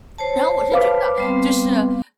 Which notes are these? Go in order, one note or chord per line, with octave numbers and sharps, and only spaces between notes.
C5 C#5 A5
B4 F5 D6
G3 B3 C4